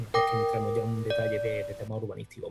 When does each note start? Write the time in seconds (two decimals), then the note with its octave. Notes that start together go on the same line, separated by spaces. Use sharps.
0.14 A#4 G5 D6 A#6
1.10 D5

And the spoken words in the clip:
No sé, es que entremos ya en un detalle de, de tema urbanístico.